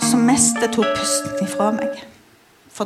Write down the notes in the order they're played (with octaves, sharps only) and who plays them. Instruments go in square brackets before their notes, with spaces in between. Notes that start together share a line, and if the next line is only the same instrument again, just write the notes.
[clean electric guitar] D#3 [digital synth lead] A#3
[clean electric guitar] A4 D5
[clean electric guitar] D4 D5 E5 [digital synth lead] C#5